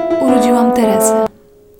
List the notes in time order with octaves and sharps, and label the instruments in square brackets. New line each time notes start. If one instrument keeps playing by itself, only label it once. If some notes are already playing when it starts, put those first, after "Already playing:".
Already playing: [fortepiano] E4 F4
E4
[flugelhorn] B3 [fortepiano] D4
[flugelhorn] A3 [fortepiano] C4
[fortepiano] C4